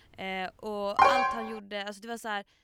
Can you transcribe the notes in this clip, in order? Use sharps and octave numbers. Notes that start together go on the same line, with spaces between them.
C#5 G5 C6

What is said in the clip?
eh, och allt han gjorde, alltså det var så här,